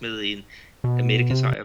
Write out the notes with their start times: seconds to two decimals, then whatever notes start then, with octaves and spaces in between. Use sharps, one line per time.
0.84 B2
1.30 C3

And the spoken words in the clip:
med en Amerika-sejr